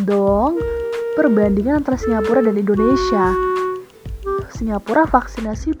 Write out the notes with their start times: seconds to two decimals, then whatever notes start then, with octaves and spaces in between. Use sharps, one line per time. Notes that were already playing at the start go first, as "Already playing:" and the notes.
0.54 A#4
2.02 A4
2.76 F#4
4.25 G4